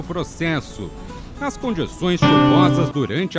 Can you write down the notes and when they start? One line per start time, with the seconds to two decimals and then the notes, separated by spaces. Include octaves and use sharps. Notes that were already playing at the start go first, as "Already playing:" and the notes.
2.22 C3 D4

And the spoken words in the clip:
o processo. As condições chuvosas durante